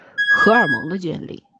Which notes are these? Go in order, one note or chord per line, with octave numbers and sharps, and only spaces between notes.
G#6